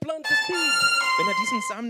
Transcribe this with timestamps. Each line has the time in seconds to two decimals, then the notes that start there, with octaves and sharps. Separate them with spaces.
0.24 A5
0.55 F6
1.02 C6